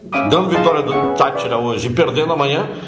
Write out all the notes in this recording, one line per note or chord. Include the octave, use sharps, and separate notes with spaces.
C#4 E5 F5 B5 D6 D#6
D#4
G#4 D#5 F5 A5 C6
G#4 C#5 E5 F#5 C#6
C#4 B4
B4 D5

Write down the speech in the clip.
dando vitória do Tátira hoje e perdendo amanhã,